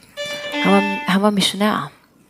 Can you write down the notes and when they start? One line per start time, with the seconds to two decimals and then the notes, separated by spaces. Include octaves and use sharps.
0.16 D5
0.51 D4